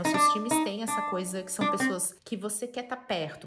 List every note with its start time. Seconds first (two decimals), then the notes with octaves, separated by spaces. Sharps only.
0.05 D#4
0.14 D4
0.51 D#4
0.88 D4
1.61 D4
1.80 C4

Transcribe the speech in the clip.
Os seus times têm essa coisa que são pessoas que você quer estar tá perto,